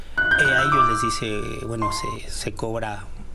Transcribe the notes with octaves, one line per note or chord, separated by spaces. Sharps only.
F#6
G6
F#6
E6
D6
C6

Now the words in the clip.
Eh, a ellos les dice, bueno, se, se cobra